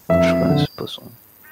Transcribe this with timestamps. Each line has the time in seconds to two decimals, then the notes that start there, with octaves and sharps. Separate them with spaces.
0.09 F2 E5
0.49 D3